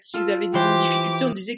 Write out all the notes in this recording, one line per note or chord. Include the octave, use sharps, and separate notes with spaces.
F4 A4
E3 G4 C5 D6